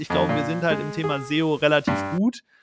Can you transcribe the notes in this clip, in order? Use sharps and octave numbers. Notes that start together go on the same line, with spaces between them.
F2
A#2
G#3
G#4
G2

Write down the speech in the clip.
Ich glaube, wir sind halt im Thema SEO relativ gut.